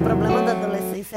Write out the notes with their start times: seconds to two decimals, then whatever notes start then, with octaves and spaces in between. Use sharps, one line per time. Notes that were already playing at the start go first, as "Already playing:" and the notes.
Already playing: E2 C3 D#3 F#3
0.29 F#3 A3 C4 F#4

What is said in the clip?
problema da adolescência